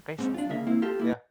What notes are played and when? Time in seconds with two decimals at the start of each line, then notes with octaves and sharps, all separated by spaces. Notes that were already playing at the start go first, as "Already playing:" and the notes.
0.19 G#2 C4 C#4
0.34 D4 F4
0.49 D2 C#3 A#3 E5
0.67 A#3 C4 E4
0.82 F4 G4 A4
0.99 A#3 E4